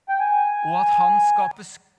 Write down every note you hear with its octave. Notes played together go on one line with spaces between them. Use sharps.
G5
G#5